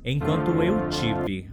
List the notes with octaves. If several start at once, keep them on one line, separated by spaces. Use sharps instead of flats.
F2 D3 F3 A3 F4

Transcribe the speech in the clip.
enquanto eu tive